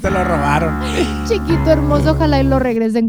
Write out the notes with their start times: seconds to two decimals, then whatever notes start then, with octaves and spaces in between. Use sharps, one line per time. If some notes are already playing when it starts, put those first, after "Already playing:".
0.04 D2
1.49 C#2